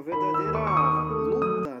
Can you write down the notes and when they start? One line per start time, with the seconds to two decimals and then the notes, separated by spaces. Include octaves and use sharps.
0.12 D#3 B5
0.34 E6
0.45 D#2
0.55 C#6
0.67 C#6
0.77 D#3 D#6
1.09 A3
1.42 F#3 D#6